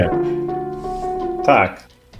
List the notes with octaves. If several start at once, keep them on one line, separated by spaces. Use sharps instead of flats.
F#4
D2 D3 F3 F4
F#4
F#4
F#4
F#4
F4
F#4